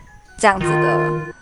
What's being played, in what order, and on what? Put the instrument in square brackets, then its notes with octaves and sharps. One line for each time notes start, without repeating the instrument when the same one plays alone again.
[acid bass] D#3 [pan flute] F4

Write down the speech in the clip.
这样子的